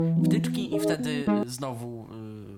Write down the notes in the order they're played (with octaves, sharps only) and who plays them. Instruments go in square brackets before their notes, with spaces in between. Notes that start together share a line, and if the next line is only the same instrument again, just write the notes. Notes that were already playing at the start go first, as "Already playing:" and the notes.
Already playing: [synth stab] E3
[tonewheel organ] F#3 B3 D#4
B3
D#4 G#4 D#5
B3
[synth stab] G#3 [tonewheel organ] D#4 G#4 D#5